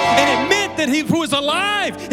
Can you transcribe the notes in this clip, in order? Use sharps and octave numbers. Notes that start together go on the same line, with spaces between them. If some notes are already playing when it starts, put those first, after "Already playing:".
Already playing: E4 G4 C#5 F5 A5